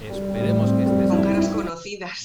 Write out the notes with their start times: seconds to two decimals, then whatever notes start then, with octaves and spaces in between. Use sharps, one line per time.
0.09 G3
0.36 A2 G3
0.61 C4
0.86 F2 G3
1.12 E4
1.37 E4